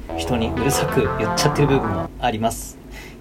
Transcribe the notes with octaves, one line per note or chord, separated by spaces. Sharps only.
E2
E2
C2
B3
F2
A3
C3
F3
D3
A1
B1
E3